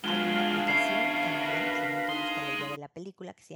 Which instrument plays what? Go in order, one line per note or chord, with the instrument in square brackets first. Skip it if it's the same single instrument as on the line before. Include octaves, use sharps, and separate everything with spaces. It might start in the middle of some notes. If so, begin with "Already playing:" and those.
[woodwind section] B2 D4 F5 [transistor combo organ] G#3 F4 [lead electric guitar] B3 G#4 [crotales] G7
[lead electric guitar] B3 E5 [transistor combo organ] C#4 [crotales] C7
[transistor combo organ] A#4 B4
[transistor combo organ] D#4 [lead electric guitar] G#4 C6